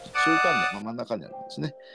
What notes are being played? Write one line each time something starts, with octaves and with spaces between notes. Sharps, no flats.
D5 F#5 A5 D6 D#6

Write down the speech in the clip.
中間年、まあ、真ん中年ですね。